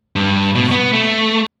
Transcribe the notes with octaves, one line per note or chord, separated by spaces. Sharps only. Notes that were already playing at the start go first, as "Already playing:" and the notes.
G2
B2
B3
A3